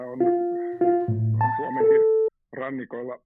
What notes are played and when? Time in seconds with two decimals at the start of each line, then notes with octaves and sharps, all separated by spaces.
0.20 F4
0.81 F4
1.08 A2
1.41 A5
1.80 A4